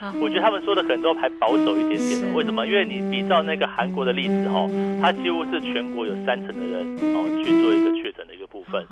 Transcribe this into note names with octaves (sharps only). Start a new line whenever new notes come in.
D#4
E4
D#4
B3
A3
G3
F#3
G3
G3
C4
B3
G3
B3
D#4
E4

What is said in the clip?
我觉得他们说的可能都还保守一点点。为什么？因为你比照那个韩国的例子哈，它几乎是全国有三成的人哦去做一个确诊的一个部分。